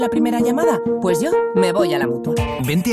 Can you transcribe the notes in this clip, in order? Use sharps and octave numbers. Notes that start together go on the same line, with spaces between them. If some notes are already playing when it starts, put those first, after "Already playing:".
Already playing: A#4
D#4
A#3
A#4
A#3
A#4
A#4
A#4
F4
A#3
A#3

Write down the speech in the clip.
la primera llamada? Pues yo me voy a la mutua. Vente